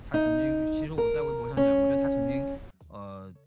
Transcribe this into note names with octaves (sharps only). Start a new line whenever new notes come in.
D#4
A#4
C#4